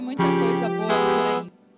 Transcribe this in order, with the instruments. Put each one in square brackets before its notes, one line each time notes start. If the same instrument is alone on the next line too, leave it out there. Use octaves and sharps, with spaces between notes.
[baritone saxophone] C#3 [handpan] F3 F4 [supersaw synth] G4
[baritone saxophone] G#3 [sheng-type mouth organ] B3 E6